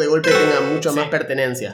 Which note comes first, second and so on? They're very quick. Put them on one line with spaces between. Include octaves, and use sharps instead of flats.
C5 B4 A4 F#4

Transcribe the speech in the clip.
de golpe tenga mucho Sí. más pertenencia.